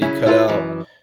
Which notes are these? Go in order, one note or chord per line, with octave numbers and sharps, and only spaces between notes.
C#3 F#3 C#4 E4
E4 F4 A4 B4
F#2 E3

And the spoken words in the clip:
He cut out.